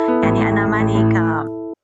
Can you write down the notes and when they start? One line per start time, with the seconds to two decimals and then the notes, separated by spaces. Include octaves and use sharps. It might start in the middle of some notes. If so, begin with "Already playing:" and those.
Already playing: E4 A4
0.08 B3
0.23 A1
0.37 A1
0.51 A1
0.65 A1
0.80 A1
0.95 A2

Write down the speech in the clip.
يعني أنا ماني ك